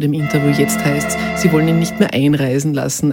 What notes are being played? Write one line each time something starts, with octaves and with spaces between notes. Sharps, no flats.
D2 F3 A3 E5 F5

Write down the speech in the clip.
dem Interview. Jetzt heißt es, sie wollen ihn nicht mehr einreisen lassen.